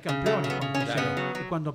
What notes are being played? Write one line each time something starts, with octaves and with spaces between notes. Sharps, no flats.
C#3
F#3 A3
C#3
B3
C#3
C#4
C#3
C#3 B3
F#3
F#3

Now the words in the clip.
campeones, Juan José. Claro. Y cuando